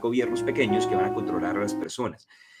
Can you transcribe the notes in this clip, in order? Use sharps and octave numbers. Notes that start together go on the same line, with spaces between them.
C2 A#2 A3 D#4 F4
F#4
A2 F3 C4 D#4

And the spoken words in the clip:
gobiernos pequeños que van a controlar a las personas.